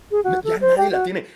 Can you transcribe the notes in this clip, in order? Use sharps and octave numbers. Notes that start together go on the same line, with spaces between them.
G#4
F#4
A4
C5
G4
F#4